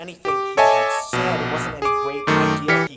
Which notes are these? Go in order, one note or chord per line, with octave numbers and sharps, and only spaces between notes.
G4 D6
A4 C#5 D#5 E5 G#5 A5
A#1 B2
G#4 D6
F#2 D#3 A3
E3 G4 F6 B6 C#7